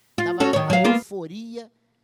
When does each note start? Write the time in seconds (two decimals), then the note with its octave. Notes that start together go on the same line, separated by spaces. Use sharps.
0.18 F4
0.40 C#4 F#4 A4
0.53 D#3 C#5
0.70 F#3 F5
0.84 A#3 B3 F4